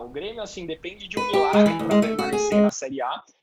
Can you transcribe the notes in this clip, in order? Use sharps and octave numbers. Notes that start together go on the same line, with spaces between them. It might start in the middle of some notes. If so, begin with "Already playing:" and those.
B4
G4
G#3
E3
D2
G#3
A3
F#4
G#4
G#3